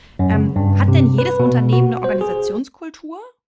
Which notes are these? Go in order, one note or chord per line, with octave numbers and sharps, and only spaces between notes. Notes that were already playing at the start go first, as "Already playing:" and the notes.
F#2
C#3
G2
C3
B4
B2
F#4
C5
G#4